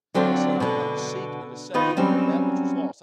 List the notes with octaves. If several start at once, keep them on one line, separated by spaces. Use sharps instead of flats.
D3 F#3 C4 D4 F4
B2 D3
D#3 B3 D#4 F4 B4
F#3 G3 C4 C#4